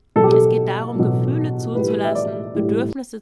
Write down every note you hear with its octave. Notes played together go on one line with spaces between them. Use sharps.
B2 F#3 A4
G4
A4
B2 F#3
A2 G3 B4
E5
D5
A2 G3